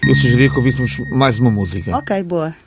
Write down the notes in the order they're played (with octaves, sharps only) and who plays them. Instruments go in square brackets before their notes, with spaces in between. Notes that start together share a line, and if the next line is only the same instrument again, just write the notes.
[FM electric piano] C#2 A#6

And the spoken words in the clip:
eu sugeria que ouvíssemos mais uma música. Ok, boa.